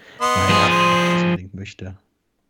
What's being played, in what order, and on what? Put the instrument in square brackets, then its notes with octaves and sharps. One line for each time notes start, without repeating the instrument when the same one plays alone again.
[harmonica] B3 D#5 C6
[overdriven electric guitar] F3 G#4
[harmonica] C5